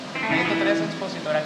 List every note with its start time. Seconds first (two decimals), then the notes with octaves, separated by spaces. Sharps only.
0.15 C4
0.23 A3
0.30 C#3
0.38 B3
0.45 E3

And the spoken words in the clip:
necesito tres expositores.